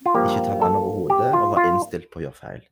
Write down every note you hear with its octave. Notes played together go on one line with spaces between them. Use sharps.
F4
G2 F3 A#3 G4
A4
G4
F4
F4